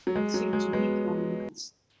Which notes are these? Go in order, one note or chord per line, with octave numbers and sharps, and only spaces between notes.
F#3
G#3
F#3
G#3
G#3 B3